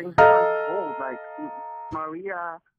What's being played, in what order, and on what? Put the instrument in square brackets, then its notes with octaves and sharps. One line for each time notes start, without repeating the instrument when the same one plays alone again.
[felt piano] A4 D#5 F5 A#5 F6